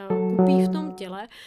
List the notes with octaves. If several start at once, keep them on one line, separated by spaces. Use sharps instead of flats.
F#3 A4
F#3